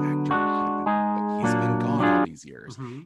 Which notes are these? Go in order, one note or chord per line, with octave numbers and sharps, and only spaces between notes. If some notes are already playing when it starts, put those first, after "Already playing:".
Already playing: D3 F#3 B3
G#3 D4 F#4
G#3 D#4 G#4
A#2 F#3 A#3 D4
F#3 D4 F4 G#4